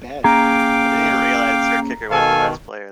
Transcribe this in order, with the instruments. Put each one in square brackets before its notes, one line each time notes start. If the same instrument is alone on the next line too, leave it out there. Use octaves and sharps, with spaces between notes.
[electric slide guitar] A#3 C#4 G#4 [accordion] F5 G5 D6 [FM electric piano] A#5
[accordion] B2 D#3 [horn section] A4 F5 G#5